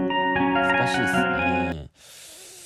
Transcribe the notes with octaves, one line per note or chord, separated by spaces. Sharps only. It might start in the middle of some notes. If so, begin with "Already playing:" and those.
Already playing: F#3 C#4
A#5
F#3 C#4 G#5
F5
A#5
G#5
F#5
F#3 C4 F5
G#5